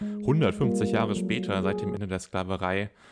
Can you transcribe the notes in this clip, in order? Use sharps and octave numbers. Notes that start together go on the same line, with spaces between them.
G#3
G3 A#3 F4
F#3 A4
G#4